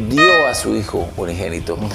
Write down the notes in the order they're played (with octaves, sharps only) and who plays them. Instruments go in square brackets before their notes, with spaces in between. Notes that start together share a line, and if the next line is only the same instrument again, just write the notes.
[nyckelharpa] D#5